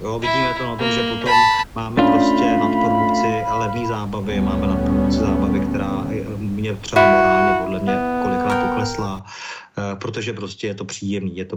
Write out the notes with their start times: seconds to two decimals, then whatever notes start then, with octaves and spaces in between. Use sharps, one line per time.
0.22 E4
0.79 A#3
1.25 A5 B5
1.97 A3 C#4 D4 F4 F5 B5
4.25 D2 A#2 G3 A3 B3 C#4
6.96 E4 F#4
7.88 B3
8.50 A#4 G5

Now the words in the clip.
Jo? Vidíme to na tom, že potom máme prostě nadprodukci levné zábavy, máme nadprodukci zábavy, která mě třeba morálně podle mě kolikrát poklesla, eh, protože prostě je to příjemný, je to